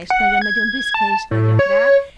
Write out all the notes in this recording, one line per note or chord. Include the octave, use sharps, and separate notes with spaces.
F#5
G#6
A5
A2
C#5